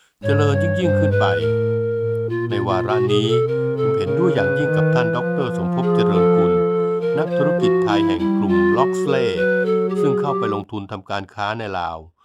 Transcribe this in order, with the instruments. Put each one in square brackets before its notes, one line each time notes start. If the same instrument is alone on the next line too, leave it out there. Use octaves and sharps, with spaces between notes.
[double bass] G#2 [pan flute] C#5
[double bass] G2 [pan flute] C#5
[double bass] G2 [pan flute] C5
[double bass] G#2 [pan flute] B4
[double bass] A2 [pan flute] A#4
[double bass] A2
[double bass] A#2 [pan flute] F4
[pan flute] F4
F4
[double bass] B2 [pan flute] F#4
[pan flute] G#4
G#4
A4
[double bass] C3 [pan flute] A#4
[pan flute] A4
[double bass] C#3 [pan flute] A#4
[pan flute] B4
[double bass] D#3
E3
F3
F3
[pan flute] G#4
A4
[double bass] F3 [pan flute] A#4
[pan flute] C#5
C5
F#4
E4
[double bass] G3 [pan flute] E4
[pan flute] F4
[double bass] F#3 [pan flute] F#4
[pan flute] A#4
[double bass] F#3 [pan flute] B4
[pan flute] A4
G4
G#4
G4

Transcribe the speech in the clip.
เจริญยิ่งยิ่งขึ้นไปในวาระนี้ผมเห็นด้วยอย่างยิ่งกับท่านดร สมภพเจริญกุลนักธุรกิจไทยแห่งกลุ่มล็อกสเล่ซึ่งเข้าไปลงทุนทำการค้าในลาว